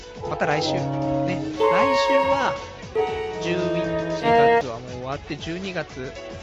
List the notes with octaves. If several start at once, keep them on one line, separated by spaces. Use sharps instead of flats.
F4 G#4 A4 B4 G5 G#5
C#3 D#4
A4 C#5 A#5 C6
G#4 A4 F#5 A#5
E3 D#4
A#3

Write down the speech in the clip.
また来週。ね。来週は、11 月はもう終わって、12月